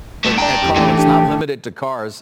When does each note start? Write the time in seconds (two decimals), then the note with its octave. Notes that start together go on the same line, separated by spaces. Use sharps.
0.24 G2 A3
0.38 D4 D5 G5 A5 A#5
0.62 F2 E3 G4
0.76 A1 E3 A3 D4
0.98 D4 G4